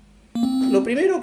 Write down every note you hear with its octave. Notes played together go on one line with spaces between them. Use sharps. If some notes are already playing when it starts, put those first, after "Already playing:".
A#3
C4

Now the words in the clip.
Lo primero